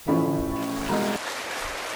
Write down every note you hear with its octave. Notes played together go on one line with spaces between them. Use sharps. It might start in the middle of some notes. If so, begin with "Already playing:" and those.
A1 A2 F3 A3 C#4 B5
C2 B2 G#3 A#5